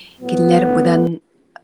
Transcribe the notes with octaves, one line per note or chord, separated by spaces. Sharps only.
A2 F#3 B3